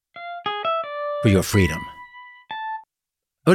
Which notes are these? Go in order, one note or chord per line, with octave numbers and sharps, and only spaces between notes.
F5
G#4
E5
D5
B5
A5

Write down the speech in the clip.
For your freedom? Och